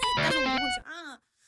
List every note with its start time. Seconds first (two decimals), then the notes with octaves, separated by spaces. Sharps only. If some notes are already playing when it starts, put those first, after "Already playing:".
0.04 B5
0.18 D2
0.31 C5
0.46 C4
0.58 F#5